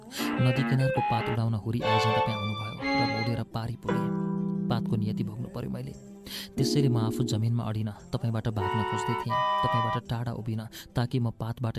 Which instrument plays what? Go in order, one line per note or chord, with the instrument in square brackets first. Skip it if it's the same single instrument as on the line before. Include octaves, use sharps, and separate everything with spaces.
[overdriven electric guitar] A#2 D3
C4
A#2
C5
C2 G#5
A3 G#4
[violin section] A4 C5 D5 F#5 A5 C#6
D6
C#4 G#4 C#5 C7
[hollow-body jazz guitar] E3 G3 B4
[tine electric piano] A#3 B3 D4 D#4 F4 G#4
[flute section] F#4 A4 A#5 B5
D#5 G5 B5 D6